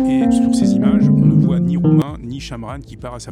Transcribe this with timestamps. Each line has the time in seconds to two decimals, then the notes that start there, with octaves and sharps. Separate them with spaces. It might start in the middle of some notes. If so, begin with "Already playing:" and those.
Already playing: C4
0.21 A#3
0.62 G3
0.82 G#3
1.03 D3
1.23 D#3
1.44 F3
1.84 D#3